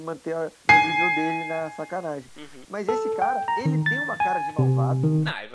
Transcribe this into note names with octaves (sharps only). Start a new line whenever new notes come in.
G#5 C7
A4
G5
A#5
D#3
A6
G#5
C3
D#3